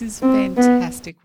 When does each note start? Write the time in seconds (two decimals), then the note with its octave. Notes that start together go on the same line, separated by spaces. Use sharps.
0.22 C4
0.57 B3